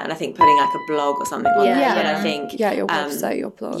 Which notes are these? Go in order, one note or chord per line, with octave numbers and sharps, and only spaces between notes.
B5
F5